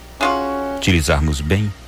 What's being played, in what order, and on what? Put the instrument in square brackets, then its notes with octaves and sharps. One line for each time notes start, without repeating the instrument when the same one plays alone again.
[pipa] G#3 F4 F#4 [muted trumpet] C#4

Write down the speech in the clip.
utilizarmos bem